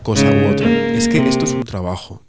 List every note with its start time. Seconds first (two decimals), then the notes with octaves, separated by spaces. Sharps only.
0.13 G#2 C#3
0.61 A#3
1.14 C3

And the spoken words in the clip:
cosa u otra, es que esto es un trabajo.